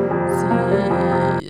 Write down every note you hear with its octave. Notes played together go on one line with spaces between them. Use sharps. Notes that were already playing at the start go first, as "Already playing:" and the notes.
Already playing: F2 C3 G3 A#3
F2
C3
A#3
G3
F2
C3